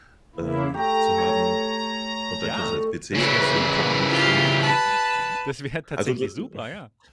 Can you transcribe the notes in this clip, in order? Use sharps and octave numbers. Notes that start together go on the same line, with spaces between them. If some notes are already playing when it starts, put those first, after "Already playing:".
C#3 A#3 E4
A3 G4 A#5
A4 C#5
A3 D#5
C#3 E3
F4 G4
B4 A5